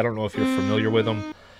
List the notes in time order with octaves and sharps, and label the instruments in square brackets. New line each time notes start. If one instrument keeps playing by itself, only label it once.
[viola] C4
D#4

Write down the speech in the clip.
I don't know if you're familiar with them.